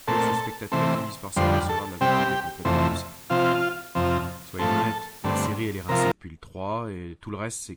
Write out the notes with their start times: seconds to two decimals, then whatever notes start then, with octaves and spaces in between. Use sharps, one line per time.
0.08 A#2 A3 C4 A4
0.72 C3 E3 A3 C4
1.36 F2 D3 G3 C5
1.69 A4
2.01 C3 G3 C4 G4
2.65 F2 C3 E3 A3 C4
3.30 C3 F3 C4 F4
3.95 F2 C3 F3 C4
4.59 A2 F3 A3 C4 A4
5.24 G2 D3 A3 C4
5.89 C3 F3 A#4